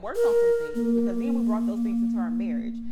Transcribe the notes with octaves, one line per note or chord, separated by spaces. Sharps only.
A#4
A#3